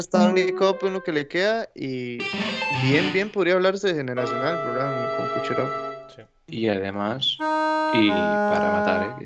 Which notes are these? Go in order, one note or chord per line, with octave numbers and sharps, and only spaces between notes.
G#3
F#4
C5
G4
G3 A3
C5
A5
C3
D#3 D4
C#3 A#3 G4 E5
D#4
G#3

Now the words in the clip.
Stanley Cup en lo que le queda y bien, bien podría hablarse de generacional, ¿verdad? Con Kucherov. Y además, y para rematar, ¿eh? que